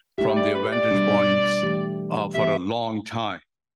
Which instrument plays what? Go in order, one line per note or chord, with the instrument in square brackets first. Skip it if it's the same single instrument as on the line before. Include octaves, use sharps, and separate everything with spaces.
[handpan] A3 E4 G4 [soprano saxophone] E5
[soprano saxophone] D5
B4
D5
[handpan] B2 G3 D4
E3 A3 G4
[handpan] E3 B3 G4 [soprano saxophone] E5